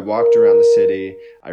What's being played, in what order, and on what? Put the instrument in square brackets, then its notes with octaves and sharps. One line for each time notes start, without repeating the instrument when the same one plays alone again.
[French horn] A#4